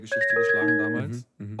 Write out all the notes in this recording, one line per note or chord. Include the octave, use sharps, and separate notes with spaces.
C#5 G#6
A#6
G#6
A#4
G#6
D#4
G#6